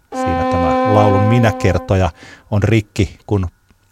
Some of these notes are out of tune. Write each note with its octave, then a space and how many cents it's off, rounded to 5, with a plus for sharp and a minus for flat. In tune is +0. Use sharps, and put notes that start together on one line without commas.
C4 -30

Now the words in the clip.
siinä tämä laulun minäkertoja on rikki, kun